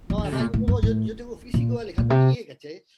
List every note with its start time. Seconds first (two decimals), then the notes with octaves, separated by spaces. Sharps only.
0.10 F3
0.18 D#3
0.24 D3
0.32 C3
0.40 A#2
0.54 A2
0.68 G2
0.83 A2
1.54 A#2
1.98 A#2
2.10 C3